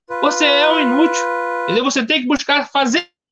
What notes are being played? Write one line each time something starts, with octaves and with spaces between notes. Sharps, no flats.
F4 B4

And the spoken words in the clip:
você é um inútil. Entendeu? Você tem que buscar fazer